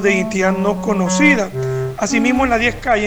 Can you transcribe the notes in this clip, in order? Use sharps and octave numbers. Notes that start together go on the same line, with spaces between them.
A3
F#3
F#3
F#3
C3
C#4
G#2